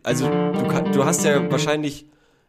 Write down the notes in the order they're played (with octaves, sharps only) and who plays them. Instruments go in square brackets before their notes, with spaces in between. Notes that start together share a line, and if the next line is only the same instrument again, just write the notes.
[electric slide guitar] D#3
[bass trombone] D3 [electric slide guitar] D#3
[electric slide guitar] F3
[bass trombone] D#3 [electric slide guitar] G3
[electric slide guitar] G3
F3
[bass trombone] D3 [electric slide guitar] G3
[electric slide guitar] F3
[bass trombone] D3 [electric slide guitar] G3
[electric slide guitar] F3
D#3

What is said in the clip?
Also du, du hast ja wahrscheinlich